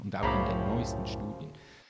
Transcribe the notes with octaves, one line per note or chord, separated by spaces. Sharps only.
C2 F#2 A2 C#3 F3 A#5 B5 D6